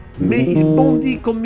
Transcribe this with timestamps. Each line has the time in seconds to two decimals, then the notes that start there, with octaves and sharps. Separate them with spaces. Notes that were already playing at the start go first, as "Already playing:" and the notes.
0.20 F#2
0.29 A#2
0.38 C3
0.46 F3
0.55 D#3